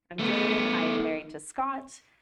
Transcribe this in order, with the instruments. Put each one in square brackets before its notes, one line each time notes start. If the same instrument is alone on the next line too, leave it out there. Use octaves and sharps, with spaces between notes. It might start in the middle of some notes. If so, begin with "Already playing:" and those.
[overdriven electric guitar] A3 B3